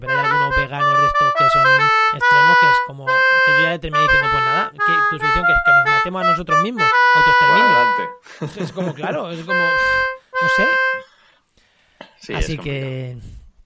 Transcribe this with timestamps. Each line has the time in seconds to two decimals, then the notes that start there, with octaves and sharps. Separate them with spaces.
0.07 C5
0.15 B4
0.23 A4
0.31 B4
0.51 C5
0.79 D5
0.93 D5
1.15 D5
1.36 E5
1.50 E5
1.65 C5
1.79 A4
2.22 B4
3.08 C5
3.94 D5
4.08 C5
4.22 A4
4.79 G#4
5.22 A4
5.43 F5
5.65 F5
5.86 A4
6.22 E5
6.50 D5
6.79 A4
6.93 B4
9.50 C5
10.35 C5